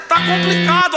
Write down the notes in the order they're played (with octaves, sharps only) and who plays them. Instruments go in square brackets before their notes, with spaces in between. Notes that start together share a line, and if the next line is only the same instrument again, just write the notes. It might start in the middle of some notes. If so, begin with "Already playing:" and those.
[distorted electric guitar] E3 B3 [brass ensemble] F3